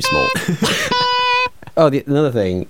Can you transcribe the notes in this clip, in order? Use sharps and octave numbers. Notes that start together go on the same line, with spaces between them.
C5
B4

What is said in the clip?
small. oh, the, another thing